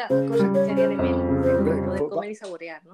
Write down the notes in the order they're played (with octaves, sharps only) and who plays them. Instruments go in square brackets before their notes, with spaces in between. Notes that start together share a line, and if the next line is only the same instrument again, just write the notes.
[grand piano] C#3 [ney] C5
[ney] A#4
[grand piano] G3
[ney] C#5
[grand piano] C#4
[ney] C5
[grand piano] F2
C#3
[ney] C5
[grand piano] G3